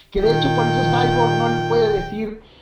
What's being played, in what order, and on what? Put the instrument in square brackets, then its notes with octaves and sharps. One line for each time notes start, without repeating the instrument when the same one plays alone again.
[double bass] A#2 D#3 [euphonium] F4 [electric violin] G5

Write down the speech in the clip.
Que de hecho por eso Cyborg no le puede decir